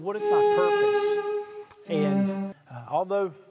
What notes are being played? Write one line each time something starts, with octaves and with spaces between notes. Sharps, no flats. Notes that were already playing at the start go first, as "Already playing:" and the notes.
G#4
G3